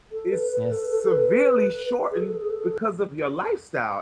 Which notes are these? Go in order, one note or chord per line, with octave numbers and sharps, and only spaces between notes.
A4
B4
B4
A4
A4
A4
B4
G#4
A4
G#4
A4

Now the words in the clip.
is yeah. severely shortened because of your lifestyle.